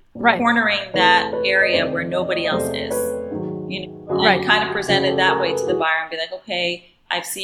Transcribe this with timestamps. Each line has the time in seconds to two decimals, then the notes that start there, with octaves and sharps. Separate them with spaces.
0.15 A#2 G3
0.94 E2 C3 E3 A3 B4 C#5
1.33 B4 C#5
1.61 D#5
1.73 F2 C3 D#3 C5 D5
2.13 D#5
2.21 D5
2.31 C#5 D#5
2.44 D#5
2.51 E2 C3 F3 A3 C5 D5
2.91 B4 C#5
3.31 G#2 D#3 F#3
4.09 F#2 D3 F#3 F#4 G#4
4.29 G4
4.49 F#4
4.69 G4
4.88 F#2 C#3 F3 F#4 G#4
5.08 G4 A4
5.27 G#4 A#4
5.48 A4 B4
5.61 G4
5.67 E3 G#3 F#4 G#4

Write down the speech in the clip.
Right. cornering that area where nobody else is? You know, Right. kind of present it that way to the buyer and be like, okay, I see